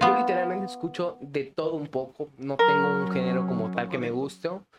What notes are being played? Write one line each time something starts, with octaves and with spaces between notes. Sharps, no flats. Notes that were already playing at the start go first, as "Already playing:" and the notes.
B3 F4
F#3 C#4 A#4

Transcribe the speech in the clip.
yo literalmente escucho de todo un poco. No tengo un género como Un tal que me guste,